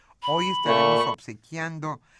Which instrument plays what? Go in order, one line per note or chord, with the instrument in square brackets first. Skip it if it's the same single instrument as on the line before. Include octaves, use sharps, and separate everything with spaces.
[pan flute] B5
[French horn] A#2 [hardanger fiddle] A3 C#6